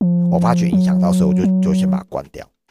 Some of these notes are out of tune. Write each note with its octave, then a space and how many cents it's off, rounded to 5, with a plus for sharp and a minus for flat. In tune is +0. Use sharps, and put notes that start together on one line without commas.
F3 +0
F#3 -15
F#3 +15